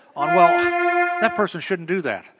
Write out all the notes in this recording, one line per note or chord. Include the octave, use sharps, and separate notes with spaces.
F4